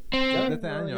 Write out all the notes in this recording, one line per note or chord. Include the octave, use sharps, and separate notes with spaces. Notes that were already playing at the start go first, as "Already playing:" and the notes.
C4